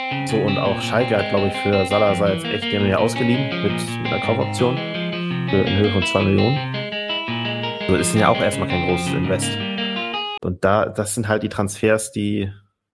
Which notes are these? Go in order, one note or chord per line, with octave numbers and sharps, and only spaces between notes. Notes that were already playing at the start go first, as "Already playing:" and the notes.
Already playing: C4
C#3
C#3
C4
A#2
A#2
C4
G#3
C4
C4
C4
C4
F2
E3
A#3
A#3
A#2
A#2
C#4
G#3
F3
A#2
A#2
C4
G#2
C4
E3
G#3
F3
F3
C3
C#4
A#3
A#3
E4
E3
C4
C3
G#3
G#3
E4
A#2
G#3
A#4
G#3
F3
C4
G#3
C#3
C4
F3
C#3
G#2
A#3
G3
A#3
F4
G#4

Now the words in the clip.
So, und auch Schalke hat, glaube ich, für Salazar jetzt echt, die haben ja ausgeliehen mit, mit einer Kaufoption für, in Höhe von zwei Millionen. So ist ja auch erstmal kein großes Invest. Und da, das sind halt die Transfers, die